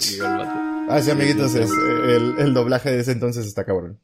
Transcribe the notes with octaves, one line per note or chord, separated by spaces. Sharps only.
E4 F#5 F6
D#4
E6 C7